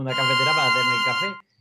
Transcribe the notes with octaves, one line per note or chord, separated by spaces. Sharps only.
C6 F6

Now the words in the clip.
Una cafetera para hacerme el café,